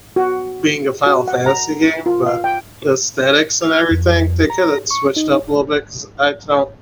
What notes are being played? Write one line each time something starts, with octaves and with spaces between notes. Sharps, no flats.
F#4
F#4
F#5
A#5
F4
F5
G5
F6
F2
A#5
C#6
D#4